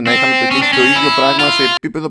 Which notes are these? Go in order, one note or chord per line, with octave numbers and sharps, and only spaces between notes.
C4
C#4
D4
C#4
E4
F4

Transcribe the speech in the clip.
να είχαμε πετύχει το ίδιο πράγμα σε επίπεδο